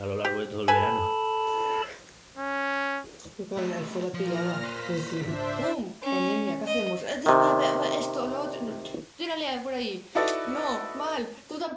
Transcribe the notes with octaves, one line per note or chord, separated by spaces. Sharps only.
G4
A4 B4 G#5 A5 B5
C#4
G3 A3
A#2 F3 C6 F6 A#6
B4 C5 B6
C#2 G#2 D4 C5 E5
C#4
D#5
C3 D#3
D#4 E4 F#4 A4 B4 D5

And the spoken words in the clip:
a lo largo de todo el verano? Porque ahí fue la pillada. Es decir, ¡pum! Pandemia, ¿qué hacemos? Eh, Esto, lo otro. Tírale por ahí. No, mal. Tú tan